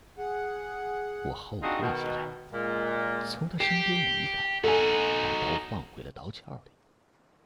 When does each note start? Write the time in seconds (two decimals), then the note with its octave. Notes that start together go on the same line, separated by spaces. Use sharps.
0.18 G#4 F#5
1.63 C4 D4 D#4 F4 F#4 G#4
1.82 B2 D#3
2.53 A#2 G#3
3.60 G4 C7 E7
4.64 D#4 F#4 A4 G#5